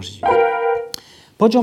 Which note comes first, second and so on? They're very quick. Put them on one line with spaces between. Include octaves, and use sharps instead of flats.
F5 G5 B4 A#4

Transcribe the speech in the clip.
Jésus-Christ. Poggio